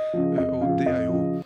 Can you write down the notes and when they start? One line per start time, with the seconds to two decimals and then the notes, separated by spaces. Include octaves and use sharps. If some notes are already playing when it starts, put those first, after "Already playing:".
Already playing: D#5
0.13 C#3 F3
0.37 F2 D#5
0.61 C#3 F3 F5
0.85 F2 D#5
1.09 C#3 F3